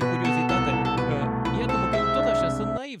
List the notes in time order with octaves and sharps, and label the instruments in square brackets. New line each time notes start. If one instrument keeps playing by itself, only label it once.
[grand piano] B2 [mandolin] B4
[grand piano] B3 [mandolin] A4
[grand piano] C2 [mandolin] A4
[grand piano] C2
[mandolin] A4
[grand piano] B2 [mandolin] B4
[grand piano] A3
[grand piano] C2 [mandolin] B4
[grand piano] C4 [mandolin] A4
[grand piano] G#3 [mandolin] E5
[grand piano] D4
C3